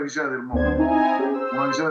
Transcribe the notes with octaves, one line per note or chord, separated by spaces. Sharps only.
D2 B3 C4 D4 C5 G#6
C4 D#4 E4 G#5 A#5
C#4 G4 G#4
C5 E6